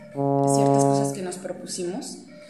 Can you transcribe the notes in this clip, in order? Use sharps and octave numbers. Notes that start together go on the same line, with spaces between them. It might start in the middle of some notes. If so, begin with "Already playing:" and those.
C#3